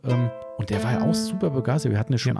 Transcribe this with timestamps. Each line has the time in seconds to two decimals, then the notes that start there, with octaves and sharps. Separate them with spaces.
0.09 E4 C5
0.73 A3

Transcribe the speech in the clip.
Ähm, und der war ja auch super begeistert. Wir hatten ja schon Ja.